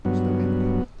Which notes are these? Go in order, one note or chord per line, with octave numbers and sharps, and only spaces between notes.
G2 F#3 B3